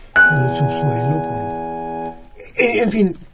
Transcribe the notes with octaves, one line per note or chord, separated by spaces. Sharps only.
E2 G#5 F#6